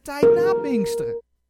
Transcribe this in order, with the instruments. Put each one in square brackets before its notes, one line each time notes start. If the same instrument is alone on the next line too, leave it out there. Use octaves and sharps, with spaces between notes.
[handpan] A#4